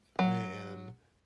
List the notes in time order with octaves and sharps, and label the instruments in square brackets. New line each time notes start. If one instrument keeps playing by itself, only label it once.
[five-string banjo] F#3